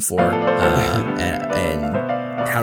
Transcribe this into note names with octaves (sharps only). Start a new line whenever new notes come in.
A2 F3 B3 D5 F5
A4
D5
A4 C5
A2 F3 B3 A4 C5
D3 G3 B3
F5
E5
D3 G3 B3 B4 D5
F5
B2 B3 C5 E5
D5 F5
B2 B3 D5 F5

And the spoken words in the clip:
for? Uh, and and how